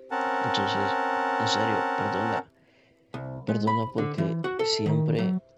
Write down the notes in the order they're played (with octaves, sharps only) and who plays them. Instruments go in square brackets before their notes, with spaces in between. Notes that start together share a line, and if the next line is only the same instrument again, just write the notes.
[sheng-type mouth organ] C4 C#4 A#4 F#5 A5
[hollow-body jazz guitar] C2
G#3
B5
D3
E3
F#4
A4
D#3
F#3